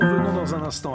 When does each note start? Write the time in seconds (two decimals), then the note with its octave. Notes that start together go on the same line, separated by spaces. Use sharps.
0.01 F3 G6
0.18 F2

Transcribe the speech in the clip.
revenons dans un instant.